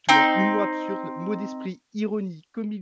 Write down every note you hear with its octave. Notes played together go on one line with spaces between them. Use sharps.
C4 D#4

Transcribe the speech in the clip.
tout, hein. humour absurde, mots d'esprit, ironie, comique